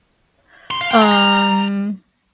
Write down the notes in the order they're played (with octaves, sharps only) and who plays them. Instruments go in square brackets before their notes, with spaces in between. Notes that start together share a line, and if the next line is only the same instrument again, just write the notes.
[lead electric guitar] C6
F5
G5
A#5
A#5